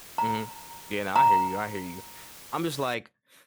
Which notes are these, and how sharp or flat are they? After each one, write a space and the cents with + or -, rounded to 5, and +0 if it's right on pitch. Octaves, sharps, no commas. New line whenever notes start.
A#5 -5
A#5 +0